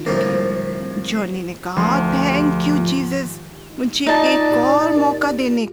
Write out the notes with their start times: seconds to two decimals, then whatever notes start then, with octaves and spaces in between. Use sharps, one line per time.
0.06 D2 A2 C3 F3 G3 A#3
1.76 D2 F3 C6
4.06 D#4 D5 A5